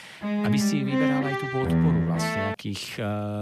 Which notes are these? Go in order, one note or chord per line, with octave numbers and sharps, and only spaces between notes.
G#3
G3
C4
G4
E2
A3